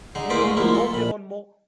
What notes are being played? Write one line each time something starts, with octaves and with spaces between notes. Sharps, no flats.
D3 D#4 G#4
A#3 E4 G#4 B4 C5 D5
D2 G#2 A3
F3 G#3 A#3 E4
A4
A#1 B5